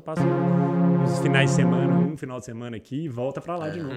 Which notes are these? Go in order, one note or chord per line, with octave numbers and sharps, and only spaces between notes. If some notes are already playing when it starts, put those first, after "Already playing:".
C#3 F3